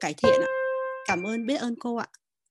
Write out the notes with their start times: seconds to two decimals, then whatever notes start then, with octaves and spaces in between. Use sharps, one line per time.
0.24 C5
1.09 D7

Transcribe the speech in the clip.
cải thiện ạ. Cảm ơn biết ơn cô ạ.